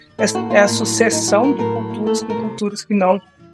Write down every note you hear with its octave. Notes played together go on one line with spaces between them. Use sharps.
A2 A4
A#3 F#4
A#3 F4
A2
F#3
F#3
A2 D#4
F#3 F#4
F#3 A#4
A2 A#4
F#3
A#3
A3 A4
A3
A#4
C3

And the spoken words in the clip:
é, é a sucessão de culturas com culturas que não